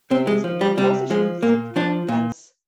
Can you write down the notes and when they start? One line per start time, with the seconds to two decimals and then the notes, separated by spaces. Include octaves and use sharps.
0.10 C3 C4
0.27 G#3
0.44 F3
0.61 G3
0.77 C3 G3
1.10 F3 G#3
1.43 A#2 A#3
1.76 F3 D4
2.08 A#2